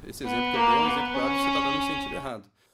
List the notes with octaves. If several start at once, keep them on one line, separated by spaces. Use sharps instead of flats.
B3
A#3
B3
C#4